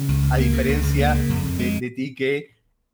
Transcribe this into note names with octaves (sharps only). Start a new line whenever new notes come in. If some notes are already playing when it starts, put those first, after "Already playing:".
Already playing: C#3
C#2
C#2
A#3
C#3
C#2
C#2
A#3
C#3
F2
F2
G#3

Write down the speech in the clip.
a diferencia de, ti que